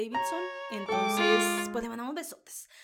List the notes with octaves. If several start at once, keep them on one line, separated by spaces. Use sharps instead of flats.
C#5 A#5
G#3 A4 G5 D6
F4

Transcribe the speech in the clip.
Davidson. Entonces, pues le mandamos besotes.